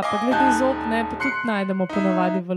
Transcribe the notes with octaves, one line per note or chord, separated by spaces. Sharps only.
D#5 F5 G#5 D6
D#1 D#4 G#5 A5 F#6 G6
C6 F#6 C7 C#7
D#4 E4